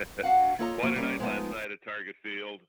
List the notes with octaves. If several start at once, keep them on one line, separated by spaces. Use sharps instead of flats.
D4 F#4 F5 F#5
A#3 F4 A4 C#5 D#5 A#5
F3 A#3 F#4
G3 A#3 C4 C#4
F3 G#3 A3 B3 D#4 F4